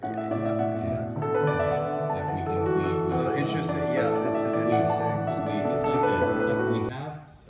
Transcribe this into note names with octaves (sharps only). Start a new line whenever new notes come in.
A2 F#5
E5
A2 D5
E5
B2 F#5
B2
D3
A4
B4
D3 D5
E5
D3 F#5
D3
A5
E3 F#5
A4
E3
F#4
E3 A4
E3 F#5
E3
D4 D5
A2 A4
D5
A2
E5
E3 D5
F#5
E3
A5
D3 F#5
E5
D4
D5
B2 A4
A4
D4
B4
A2 B4
B4
A2
F#4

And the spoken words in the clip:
Yeah. Yeah. Exactly. Right. Like right. we can we, we Oh, hold on to- interesting. Yeah, this is interesting. because we it's like this it's like we have